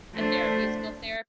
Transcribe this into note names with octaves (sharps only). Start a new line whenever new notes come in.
A3 D4 C5